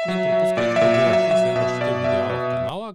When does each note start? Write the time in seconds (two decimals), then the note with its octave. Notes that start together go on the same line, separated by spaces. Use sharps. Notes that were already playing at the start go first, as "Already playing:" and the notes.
Already playing: E5
0.08 F#3
0.32 F#3
0.57 A#2 D5
0.76 E5
0.81 A#2
0.94 E5
1.06 F#3
1.13 E5
1.31 F#3 E5
1.56 B2 E5
1.81 B2 D5
2.04 B2 E5
2.30 B2